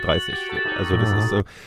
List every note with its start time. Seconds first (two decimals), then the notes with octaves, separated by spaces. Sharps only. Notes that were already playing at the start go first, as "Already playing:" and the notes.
Already playing: F#4 A6
0.09 F#7
0.26 F#4
0.32 G4 A6
0.49 A4
0.57 A6
0.65 D#4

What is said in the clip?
30. So. Also das Mhm. ist, äh,